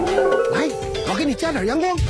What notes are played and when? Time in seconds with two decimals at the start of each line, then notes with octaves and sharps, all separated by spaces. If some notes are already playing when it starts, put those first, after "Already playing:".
0.18 C5
0.25 G4
0.32 C5
0.39 A#4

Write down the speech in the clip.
来，我给你加点阳光。